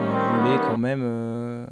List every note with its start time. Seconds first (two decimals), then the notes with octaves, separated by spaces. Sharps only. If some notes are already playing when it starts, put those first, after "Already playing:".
Already playing: D#3 G3 A#3 C#4
0.09 C4
0.39 B3